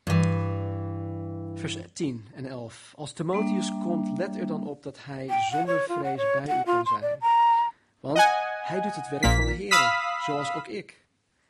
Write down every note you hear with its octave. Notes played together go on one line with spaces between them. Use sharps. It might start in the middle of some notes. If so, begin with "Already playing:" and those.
G2 E3
G3 A#3 D4 E5
G5
F#5
C#5
F4
F#5
C#5
F#5
F4
C6
D5
A#5
D#5 F#5 G#5
A#1 A#2 A#3 B6
F5 B5 D#6 E6 B6